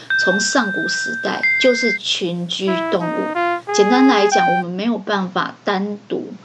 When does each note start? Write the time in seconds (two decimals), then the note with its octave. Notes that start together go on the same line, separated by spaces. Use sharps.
0.10 G6
1.43 C7
2.68 E4
3.01 D#4
3.35 F4
3.68 G#4
4.32 G5